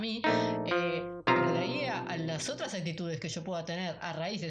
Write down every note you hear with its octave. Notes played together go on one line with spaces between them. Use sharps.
A#1 A3 D#4
F3
B1 C3 F3 F4 F5 A#5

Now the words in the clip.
mí. Eh, pero de ahí a, las otras actitudes que yo pueda tener a raíz de